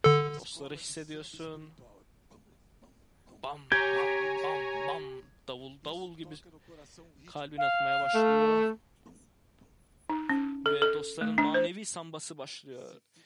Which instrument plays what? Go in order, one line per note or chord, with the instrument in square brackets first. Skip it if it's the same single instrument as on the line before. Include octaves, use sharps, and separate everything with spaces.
[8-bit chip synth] D3 A4
[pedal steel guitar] G4 G6 [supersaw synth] C#5 G#5 A#5 [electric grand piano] G#6
[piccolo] F5
[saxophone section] A3
[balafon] D#4
C#4
A4
A4
A3
D4
C5